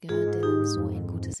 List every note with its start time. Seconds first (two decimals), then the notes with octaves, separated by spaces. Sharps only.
0.09 G#2 F4 G#4
0.26 G#2
0.43 G#2 D#4 G4
0.59 G#2
0.75 F2
0.93 F2